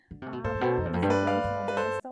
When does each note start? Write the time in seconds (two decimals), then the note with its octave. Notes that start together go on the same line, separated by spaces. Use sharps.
0.11 D3
0.22 C3
0.33 B2
0.44 A2 A4 C5
0.54 A2
0.61 B2
0.77 F2
0.85 E2
0.94 F2
1.02 G2
1.10 B4 D5
1.27 D5 F5
1.44 G2
1.68 B4
1.77 A4 C5